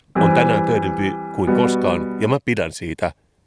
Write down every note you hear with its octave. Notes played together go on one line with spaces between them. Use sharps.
E3 G3 C4 G4
B2 G3 B3 F#4